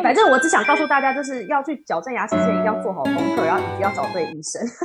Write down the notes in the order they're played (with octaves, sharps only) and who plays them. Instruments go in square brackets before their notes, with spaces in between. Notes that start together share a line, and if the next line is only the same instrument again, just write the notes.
[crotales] G6
D7
[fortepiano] G2 F#3 [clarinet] E5
[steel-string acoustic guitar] C#4
E4
F#4
G2
C5
G#5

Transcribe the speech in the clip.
反正我只想告诉大家，就是要去矫正牙齿之前一定要做好功课，然后以及要找对医生，